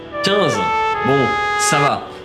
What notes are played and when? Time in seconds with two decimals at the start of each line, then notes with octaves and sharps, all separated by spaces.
0.13 D5
0.54 A4
0.95 G#4